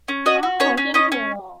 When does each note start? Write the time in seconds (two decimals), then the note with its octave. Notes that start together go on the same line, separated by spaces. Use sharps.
0.08 C#4
0.26 F#4 D#5
0.43 F#4
0.60 C#4 C#5
0.77 C#4
0.94 C#4 D#5
1.12 C#4